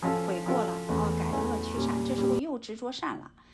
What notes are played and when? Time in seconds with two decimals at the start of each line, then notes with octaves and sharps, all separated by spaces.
0.02 F3 C#4 F4 A4
0.46 F3 C#4 F4 A4
0.89 E2 E3 A3 C#4
1.32 E2 E3 A3 C#4
1.75 A#2 G3 C#4 G4
2.18 A#2 G3 C#4 G4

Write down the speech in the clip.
悔过了啊，改恶趋善，这时候又执着善了